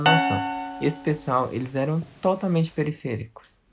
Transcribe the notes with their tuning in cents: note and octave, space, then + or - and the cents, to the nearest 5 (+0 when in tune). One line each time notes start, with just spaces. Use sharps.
C#4 +0 F#5 +0 A5 +40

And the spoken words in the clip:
noção, esse pessoal, eles eram totalmente periféricos.